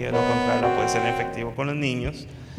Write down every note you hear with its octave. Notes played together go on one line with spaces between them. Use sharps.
B3 A#4 C#5 D#5
C4 F#4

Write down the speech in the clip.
De lo contrario, la puede hacer en efectivo con los niños.